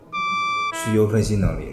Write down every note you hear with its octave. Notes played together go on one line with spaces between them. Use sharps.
D6
E4